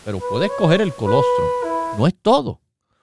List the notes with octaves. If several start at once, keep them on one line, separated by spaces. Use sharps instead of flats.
B4
C#5
B4
E4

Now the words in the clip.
Pero puede escoger el colostrum, no es todo.